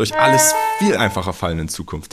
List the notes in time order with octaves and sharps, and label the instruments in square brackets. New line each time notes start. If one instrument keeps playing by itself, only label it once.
[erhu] D#4
A4